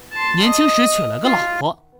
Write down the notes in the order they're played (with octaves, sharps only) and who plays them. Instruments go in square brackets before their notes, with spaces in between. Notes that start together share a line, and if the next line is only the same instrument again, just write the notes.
[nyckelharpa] A5 C6
D#5
F4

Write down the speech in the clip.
年轻时娶了个老婆，